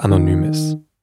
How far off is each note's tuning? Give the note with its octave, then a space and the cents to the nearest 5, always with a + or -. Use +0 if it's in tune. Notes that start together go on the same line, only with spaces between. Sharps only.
D#3 -10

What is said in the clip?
anonym ist.